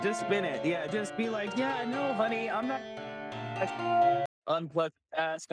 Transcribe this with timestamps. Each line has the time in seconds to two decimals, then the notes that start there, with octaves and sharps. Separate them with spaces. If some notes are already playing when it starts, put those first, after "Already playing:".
Already playing: A3 F4
0.19 C#3
0.54 D3
0.88 D3
1.23 D3 G4
1.47 A#4
1.58 D3
1.70 A4
1.93 F3 G4
2.28 A3
2.63 A3
2.97 D3
3.32 A#2 A4
3.56 G4
3.67 A#2
3.79 F4
4.01 C#3 E4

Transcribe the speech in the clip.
Just spin it. Yeah, just be like, yeah, no, honey, I'm not unpleasant task.